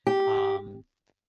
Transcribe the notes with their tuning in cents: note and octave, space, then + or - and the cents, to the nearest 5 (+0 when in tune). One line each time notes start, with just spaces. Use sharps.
G4 -5